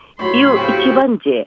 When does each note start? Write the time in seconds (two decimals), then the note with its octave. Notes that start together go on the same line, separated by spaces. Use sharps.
0.19 A2 F#3 B5 C6
0.56 C#3 C4 G4